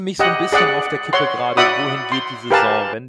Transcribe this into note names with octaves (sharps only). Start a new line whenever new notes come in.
G4 D#5 F#5
G#4 D5 F#5
C#5 F#5 C6
F#4 D5 E5 F#5 B5 D#6
C6
G4 A#4 B4 F5 G#5 A5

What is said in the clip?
mich so ein bisschen auf der Kippe gerade, wohin geht die Saison? Wenn